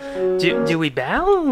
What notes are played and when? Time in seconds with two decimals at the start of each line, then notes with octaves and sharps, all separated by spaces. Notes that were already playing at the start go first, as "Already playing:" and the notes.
Already playing: C#4
0.15 F#3
0.49 A#3 C#4